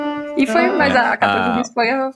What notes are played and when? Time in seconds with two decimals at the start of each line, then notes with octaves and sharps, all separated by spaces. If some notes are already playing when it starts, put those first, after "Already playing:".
Already playing: D4
0.48 A3
0.58 B3
0.70 D4
0.81 B3
0.93 A3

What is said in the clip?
E foi, mas É, a, a 14 a- bis foi